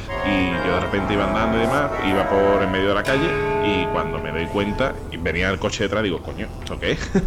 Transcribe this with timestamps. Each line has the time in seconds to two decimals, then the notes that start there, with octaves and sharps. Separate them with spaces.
0.09 C3 B3 C#5 A#5 C6
0.51 D#2 G#2 E3 A#4 C5 G6
0.96 C3 E3 F#3 A3 C4 C#4
1.91 D#4 F#4 A4 A#4 E5
2.11 F#3 A#3 D#4 E4
3.05 D3 G#3 A3